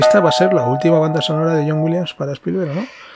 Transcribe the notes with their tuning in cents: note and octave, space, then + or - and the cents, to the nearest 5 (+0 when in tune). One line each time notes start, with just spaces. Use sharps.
D#5 +0 F#5 +0 A5 +0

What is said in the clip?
esta va a ser la última banda sonora de John Williams para Spielberg o no.